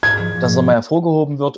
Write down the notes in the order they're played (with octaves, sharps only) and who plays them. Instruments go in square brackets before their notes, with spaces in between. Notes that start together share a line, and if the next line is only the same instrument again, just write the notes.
[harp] G#2 [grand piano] G#6
[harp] F3
G#2
C#4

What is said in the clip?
dass es nochmal hervorgehoben wird.